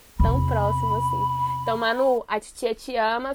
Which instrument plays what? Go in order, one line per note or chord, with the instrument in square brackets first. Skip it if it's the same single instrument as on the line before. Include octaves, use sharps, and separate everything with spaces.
[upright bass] E2 C3 [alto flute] B5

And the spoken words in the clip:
tão próximo assim. Então, Manu, a titia te ama.